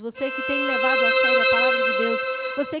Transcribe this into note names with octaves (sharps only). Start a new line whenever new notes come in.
C5 E6